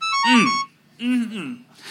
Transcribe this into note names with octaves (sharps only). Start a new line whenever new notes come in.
E6
C#6
A#5
D6
C#6